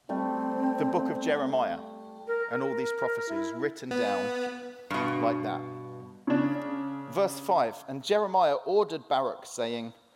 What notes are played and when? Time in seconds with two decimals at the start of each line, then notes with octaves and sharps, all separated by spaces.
0.09 G3 A3 C4
2.27 A#4
2.50 A#4
3.29 E4
3.91 B3
4.90 G2 B2
6.27 C#3 D4